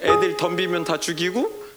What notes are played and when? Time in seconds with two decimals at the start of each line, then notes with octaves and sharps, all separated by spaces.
0.08 G#4 D#6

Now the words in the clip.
애들 덤비면 다 죽이고